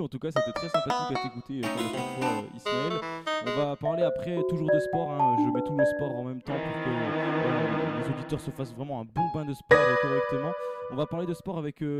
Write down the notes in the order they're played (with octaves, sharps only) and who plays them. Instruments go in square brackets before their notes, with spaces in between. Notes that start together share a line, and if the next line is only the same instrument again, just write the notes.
[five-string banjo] D#5
D5
E5
B3
F#4
[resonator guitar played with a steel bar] A3 D#4 [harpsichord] C#4 G5
[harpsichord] E4 F4 B4
C3 B3
[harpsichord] B3 C4 [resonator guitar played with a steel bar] D4 G5 A5
[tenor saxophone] G#3
A3
E3
D#4
G#3
[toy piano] E5
C5
F#4
D5
F#5
A5
D4
B4
D5
F4
[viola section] D#3 E3 C4
[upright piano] G#5
[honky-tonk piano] B4 D5 D#6 G#6 A#6